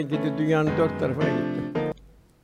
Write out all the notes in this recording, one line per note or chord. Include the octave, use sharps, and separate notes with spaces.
E3 A3 C#4
F#2 D#3 G#3 B3
C3 F3 A3 D4
D3 F3 A#3 D#4